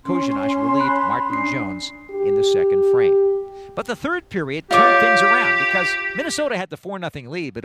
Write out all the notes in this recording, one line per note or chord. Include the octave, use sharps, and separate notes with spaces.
C#4 C6
B5 F#6
D4 C7
G4
F4 G4 C#5 D6